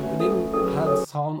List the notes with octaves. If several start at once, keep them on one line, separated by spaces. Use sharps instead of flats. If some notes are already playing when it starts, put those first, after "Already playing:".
Already playing: A3 C#4 F#4 B4
A4
F#3 C#4 G#4 A4 B4
A4 C#5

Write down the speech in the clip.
we didn't had sound